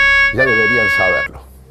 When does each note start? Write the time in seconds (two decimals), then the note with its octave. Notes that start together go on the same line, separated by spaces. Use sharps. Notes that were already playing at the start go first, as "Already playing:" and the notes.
Already playing: C#5
0.38 D5
0.46 C#5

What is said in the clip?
ya deberían saberlo.